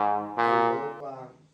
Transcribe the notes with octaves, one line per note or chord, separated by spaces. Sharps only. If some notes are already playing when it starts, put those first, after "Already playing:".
Already playing: G#2
A#2